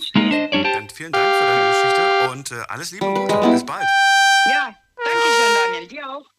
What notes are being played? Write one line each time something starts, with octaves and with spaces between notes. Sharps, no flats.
G#3 A#3 D#4
D4 C5 D#5
F#2 G3 D4 C#5 D5
G4 C5 G5 A5
G4 F5
G3
B4
G#3
G3 B3 E4
G5
A#4